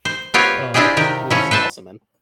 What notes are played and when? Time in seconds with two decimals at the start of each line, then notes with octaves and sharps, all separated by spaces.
0.05 C5
0.34 B3 C4 F4 G4 C#5
0.74 C4 D4 E4 F4 G4 G#4
0.97 C3 D#3 G4
1.30 F3 C#4 E4
1.51 B4 C5 E5 A5